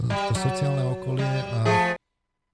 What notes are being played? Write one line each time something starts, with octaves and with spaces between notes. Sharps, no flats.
G3
F#3
G3
F3 A3 G#4